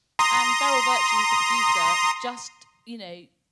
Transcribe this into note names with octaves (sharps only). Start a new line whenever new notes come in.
A#5 C6 D#6